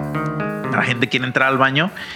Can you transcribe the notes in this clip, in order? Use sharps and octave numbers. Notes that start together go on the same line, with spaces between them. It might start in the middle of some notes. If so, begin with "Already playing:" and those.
Already playing: D2
D#3
G#3
C3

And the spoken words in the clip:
La gente quiere entrar al baño